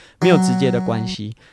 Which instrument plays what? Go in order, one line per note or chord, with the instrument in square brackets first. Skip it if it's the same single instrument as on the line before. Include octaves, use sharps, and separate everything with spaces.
[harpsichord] F#3